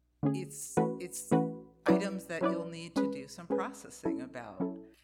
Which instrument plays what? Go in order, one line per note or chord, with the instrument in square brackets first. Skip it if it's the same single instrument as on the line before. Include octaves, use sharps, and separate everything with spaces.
[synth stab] D3 A3 C#4 G#4
E3 A3 C#4 F#4 B4
E3 A3 C#4 F#4 B4
F#3 C#4 E4 B4 D5
F#3 C#4 E4 B4 D5
G#3 C#4 G#4 B4
G#3 C#4 G#4 B4
F#3 C#4 E4 A4
F#3 C#4 E4 A4